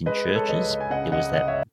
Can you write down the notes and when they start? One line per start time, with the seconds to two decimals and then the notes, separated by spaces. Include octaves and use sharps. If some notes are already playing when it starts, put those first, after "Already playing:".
0.06 G#3 B4 D#5
0.28 G#3
0.35 A4 C#5
0.49 C#2 B4 D#5
0.70 C#2
0.80 G#5
0.90 C#3 D#5 F#5
1.12 C#2 D#5 F#5
1.33 C#3 D#5 F#5
1.48 C#5 E5